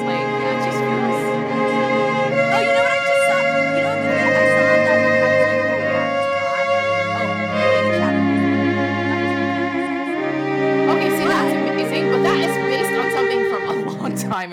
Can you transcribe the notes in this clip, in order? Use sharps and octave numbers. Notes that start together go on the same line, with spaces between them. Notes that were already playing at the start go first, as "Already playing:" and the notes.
Already playing: C3 D#3 A#3 C#4 G#4 C5
G#4 C5
C#5 F5
G#2 D#3 A#3 C#4
C5 D#5
C#5 F5
G#2 F3 G#3
C5 D#5
C#4 F4
C#3 G3 C#4 D#4 G4
G4 A#4
C3 D#3 G3